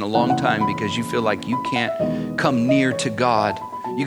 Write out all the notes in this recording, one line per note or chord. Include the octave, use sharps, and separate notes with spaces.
F#1 E2 C#3 E3 F#5
F#5
F#5
B5
B5
B5
F#5
E5
E1 E2 D#3 G#3 B3 D#5
C#5
D#5
C#5
E5
A5
B5
B5
B2 F#3 A5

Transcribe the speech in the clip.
a long time because you feel like you can't come near to God. You